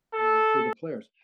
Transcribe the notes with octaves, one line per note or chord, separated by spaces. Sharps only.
A4